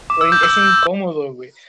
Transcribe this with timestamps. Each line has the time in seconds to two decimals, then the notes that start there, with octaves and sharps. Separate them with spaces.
0.10 D6
0.21 E6
0.32 G6
0.43 E6